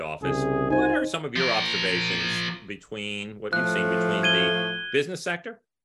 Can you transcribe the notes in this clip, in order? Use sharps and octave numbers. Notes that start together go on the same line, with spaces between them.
C2 C#3 G#4
D#4 C5 G#5
F3 A#4
A2 F3 A3 F#6
G#6 D#7 G7